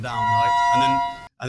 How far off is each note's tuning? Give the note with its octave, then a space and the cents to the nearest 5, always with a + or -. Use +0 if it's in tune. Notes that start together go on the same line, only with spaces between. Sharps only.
F5 +0 B5 -30